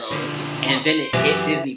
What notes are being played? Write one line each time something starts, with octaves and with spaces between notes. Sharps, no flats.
D3 F3
C5
F#2 E3 G4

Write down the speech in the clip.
So, shit. And then it hit Disney